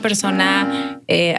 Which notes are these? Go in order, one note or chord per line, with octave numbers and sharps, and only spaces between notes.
A#2 C4 C#4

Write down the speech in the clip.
persona eh,